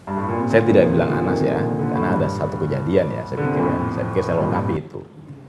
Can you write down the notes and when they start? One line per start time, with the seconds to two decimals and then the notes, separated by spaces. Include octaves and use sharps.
0.07 G2
0.17 A2
0.28 A#2
0.39 C3
0.50 A#2 D3
0.69 C3 D#3
0.81 F3
0.89 C3 D#3
1.07 D3 F3
1.27 C3 D#3
1.53 A#2 D3
1.79 A#2 D3
1.95 A2
2.05 G2
3.37 D3
3.45 C3
3.52 A#2
3.59 F2 A2
4.28 A2
4.37 G2 A#2
4.51 A#2